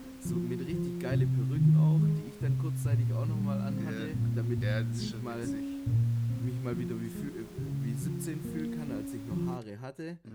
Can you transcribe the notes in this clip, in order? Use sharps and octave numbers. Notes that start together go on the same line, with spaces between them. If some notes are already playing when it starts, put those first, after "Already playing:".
Already playing: C4
F3
F3
C3
D#3
G#3
C3
A#2
G3
C4
A#2
A#2
G#3
C#4
A#2
C4
F3
G#3
C#3
F3
A#3
C#4
F3